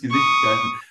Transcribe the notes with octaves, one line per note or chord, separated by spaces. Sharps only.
C#6 D#6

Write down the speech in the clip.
Gesicht gehalten.